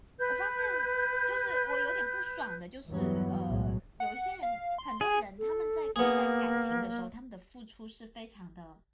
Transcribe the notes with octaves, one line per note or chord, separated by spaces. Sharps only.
B4 G6
E2 G2 E3 F#3 G3 B3
B1 A2 F#3 G#3
F#5
F5
C6
G#4 G#5
A4
A#3 B3 G#4